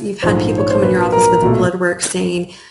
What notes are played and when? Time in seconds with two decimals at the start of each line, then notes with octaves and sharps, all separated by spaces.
0.22 A#1 G#2 F3 A3 C5
0.58 C#5
0.70 C5
0.82 A#1 A#2 F#3 B4
1.12 A#4
1.42 B1 A#2 F#3 A3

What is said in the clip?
you've had people come in your office with blood work saying,